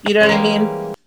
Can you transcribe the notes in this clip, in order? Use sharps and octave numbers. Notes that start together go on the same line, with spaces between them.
E3 G3 G#3 A#3 C#4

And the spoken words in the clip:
You know what I mean?